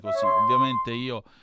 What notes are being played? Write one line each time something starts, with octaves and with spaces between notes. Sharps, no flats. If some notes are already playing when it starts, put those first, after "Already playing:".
E5
C#5
C6